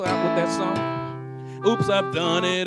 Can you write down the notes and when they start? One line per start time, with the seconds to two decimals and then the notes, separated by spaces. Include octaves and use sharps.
0.06 E3 A3 C#4 E4
0.76 C3
1.63 G4
2.23 A3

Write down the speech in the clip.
out with that song. Oops, I've done it